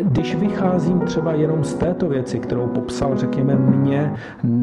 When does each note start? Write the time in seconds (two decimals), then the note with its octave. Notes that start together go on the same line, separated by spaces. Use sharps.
0.16 B3 F#4
0.30 F2
0.44 G#3
0.59 C#3
0.72 B3
0.86 F2
1.00 B3 A#4
1.14 C#2
1.21 G#4
1.29 F3
1.42 C#3 C#4
1.56 B3
1.71 C#2
1.85 B2
1.99 B2
2.13 B3
2.27 G#3 B3
2.38 B2 B3
2.48 C#4
2.56 B2 B3
2.70 B2
2.84 B2
2.98 B3
3.12 G#3
3.26 B2
3.39 B2
3.53 G#2 C#4
3.68 G#2
3.82 G#3
3.96 D#3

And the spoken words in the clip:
když vycházím třeba jenom z této věci, kterou popsal, řekněme, mě